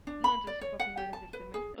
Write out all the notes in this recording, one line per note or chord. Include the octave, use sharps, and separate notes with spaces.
D4
B5
D5
C#5
F#5
G4
A5
B4
G#4